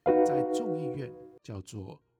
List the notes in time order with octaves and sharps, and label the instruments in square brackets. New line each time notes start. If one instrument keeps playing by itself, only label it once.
[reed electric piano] D#4 F#4 B4 F5